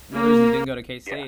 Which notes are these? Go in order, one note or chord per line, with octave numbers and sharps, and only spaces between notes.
A#3